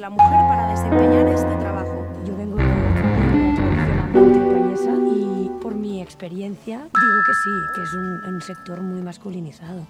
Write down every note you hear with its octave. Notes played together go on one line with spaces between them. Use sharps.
F2 G#5
B3 D#4
C2
F#1
F2
G#2
C2
D4
F#1
D#2
F1
B3 F#4 G4
E6 G#6 A6